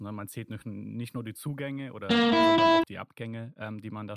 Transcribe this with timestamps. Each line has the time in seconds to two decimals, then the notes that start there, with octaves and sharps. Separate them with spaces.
2.10 A#3
2.33 E4
2.58 E4